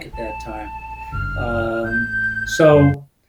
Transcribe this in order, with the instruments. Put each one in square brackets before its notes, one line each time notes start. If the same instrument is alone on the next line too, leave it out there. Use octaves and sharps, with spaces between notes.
[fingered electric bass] A#1 [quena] A5
[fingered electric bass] F#1 G2 C#3 [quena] F6
[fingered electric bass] A1 A2 [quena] G6
[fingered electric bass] F#2 C#3 G3 [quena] C5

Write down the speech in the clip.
think at that time. Um, so